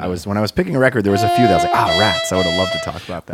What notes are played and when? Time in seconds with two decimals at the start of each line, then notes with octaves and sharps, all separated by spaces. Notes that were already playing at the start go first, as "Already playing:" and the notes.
1.12 F4
1.87 E5
2.35 E5